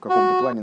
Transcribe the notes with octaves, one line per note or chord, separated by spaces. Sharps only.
F#4